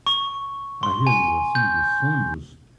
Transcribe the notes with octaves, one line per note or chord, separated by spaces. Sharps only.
C#6
C6
G#5
G6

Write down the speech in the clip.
A realização dos sonhos